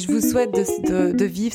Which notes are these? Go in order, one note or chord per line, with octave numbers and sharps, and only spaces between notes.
D4
B3 D#4
G#4 B4
F#4 A#4
F4 G#4
D#4 F#4
D4 F4
B3